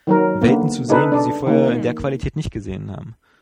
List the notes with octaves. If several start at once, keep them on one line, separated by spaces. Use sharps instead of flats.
D#3 F#3 A#4
D3 A#3 B3
C#3 D4 D#4 G#4 A4 B4
D4
D#3 A#3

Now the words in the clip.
Welten zu sehen, die sie vorher in Hm. der Qualität nicht gesehen haben.